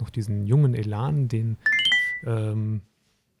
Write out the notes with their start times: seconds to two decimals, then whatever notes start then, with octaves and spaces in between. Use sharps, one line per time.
1.66 A6
1.72 C7
1.79 F#7
1.85 G7
1.92 B6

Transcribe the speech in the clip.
noch diesen jungen Elan, den ähm,